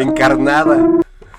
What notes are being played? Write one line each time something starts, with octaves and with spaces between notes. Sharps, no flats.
D#4
E4
F4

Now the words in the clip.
encarnada.